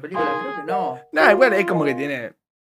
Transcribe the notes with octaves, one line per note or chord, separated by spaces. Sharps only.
D#4 G#4 A#4 F5 C6
A#4 D#5 F#5
F4 F#4 C#5 F5
A#4 D#5 G#5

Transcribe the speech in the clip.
película. Creo que no. Nada, bueno, es como que tiene